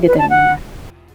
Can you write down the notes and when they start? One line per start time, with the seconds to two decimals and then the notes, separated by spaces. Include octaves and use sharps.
0.07 B4
0.18 A5
0.30 F#5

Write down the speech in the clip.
que terminar.